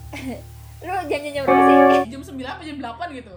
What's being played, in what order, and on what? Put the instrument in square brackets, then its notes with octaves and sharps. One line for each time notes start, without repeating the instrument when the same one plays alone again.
[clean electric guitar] C#4 [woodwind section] F#4 C#5 D5